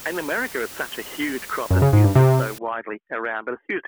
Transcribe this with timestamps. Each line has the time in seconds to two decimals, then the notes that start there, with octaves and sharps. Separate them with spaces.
1.71 F#2
1.82 C#3
1.93 G#2
2.04 G2
2.15 C3